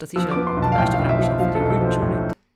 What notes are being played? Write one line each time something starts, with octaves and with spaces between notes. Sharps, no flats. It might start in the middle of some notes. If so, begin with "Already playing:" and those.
F3 E6
D6
B3
C6
B1
A5
F5
A2 G5
F5
B1
E5
F3
F5
F3 F5
A4
B1
A4
F3 C5
A2